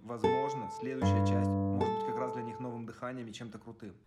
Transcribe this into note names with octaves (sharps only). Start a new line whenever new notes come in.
A4
G2
A4